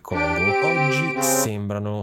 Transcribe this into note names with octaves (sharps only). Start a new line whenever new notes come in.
D4 G4 D7
C4
C#3 C4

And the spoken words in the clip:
Congo, oggi sembrano